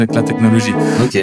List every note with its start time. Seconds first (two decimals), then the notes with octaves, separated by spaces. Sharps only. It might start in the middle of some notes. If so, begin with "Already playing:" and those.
0.09 D#3 A3 B3 C#4
0.73 D#3 A3 C#4